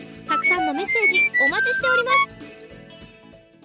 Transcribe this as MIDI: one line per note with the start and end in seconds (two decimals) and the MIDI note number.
0.29 0.42 88
0.43 0.53 97
0.57 0.72 78
0.74 0.86 79
0.88 1.00 96
1.02 1.11 97
1.14 1.27 98
1.34 1.49 95
1.57 1.80 91
1.82 2.01 89
2.09 2.24 85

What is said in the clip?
たくさんのメッセージお待ちしております。